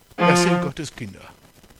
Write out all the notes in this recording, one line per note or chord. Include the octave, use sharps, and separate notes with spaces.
F3